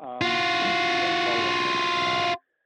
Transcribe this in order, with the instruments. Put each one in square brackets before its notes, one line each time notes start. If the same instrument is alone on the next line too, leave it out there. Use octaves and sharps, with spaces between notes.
[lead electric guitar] F4 F#4